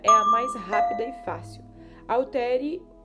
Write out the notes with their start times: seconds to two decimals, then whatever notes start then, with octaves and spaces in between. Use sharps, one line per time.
0.08 D6
0.73 F5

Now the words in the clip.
é a mais rápida e fácil. Altere